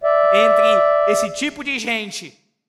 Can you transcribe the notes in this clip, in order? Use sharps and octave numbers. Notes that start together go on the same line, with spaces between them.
D5 E5